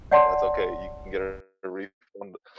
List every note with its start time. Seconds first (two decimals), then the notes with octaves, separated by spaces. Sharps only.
0.11 C#5 D5 F#5 G#5 A5 C6